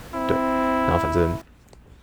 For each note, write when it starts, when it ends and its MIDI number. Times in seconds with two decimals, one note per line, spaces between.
0.14 0.99 60
0.14 1.39 64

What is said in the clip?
对，然后反正。